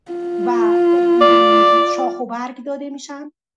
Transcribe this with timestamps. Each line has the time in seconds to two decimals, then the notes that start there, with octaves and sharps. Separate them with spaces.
0.12 F4
1.21 D5